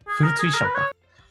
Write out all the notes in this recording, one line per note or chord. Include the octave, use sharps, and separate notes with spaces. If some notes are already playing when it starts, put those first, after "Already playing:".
G#4
A#4
G#4
A#4
B4
C#5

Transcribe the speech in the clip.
フルトゥイッションか。